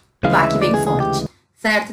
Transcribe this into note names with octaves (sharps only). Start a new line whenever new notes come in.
D2 C#3 E3 G#3 F5
E5
D5
G#4
G#4
G4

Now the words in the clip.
o baque vem forte, certo?